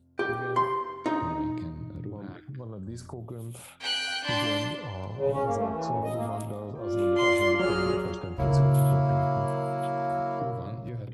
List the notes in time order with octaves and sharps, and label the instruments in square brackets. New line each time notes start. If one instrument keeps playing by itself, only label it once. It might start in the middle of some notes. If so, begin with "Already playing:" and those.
[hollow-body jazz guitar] G4
C6
D#4
[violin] G5 F#6
D4 C6
[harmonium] C#3
C#4
A#3
A3
E3
F#2
D#5
A#3
[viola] F4 D5
[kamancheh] C6
[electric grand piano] F#3 [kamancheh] G#4 F6
[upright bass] A#1 C#3 [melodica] F#3 A#3 E4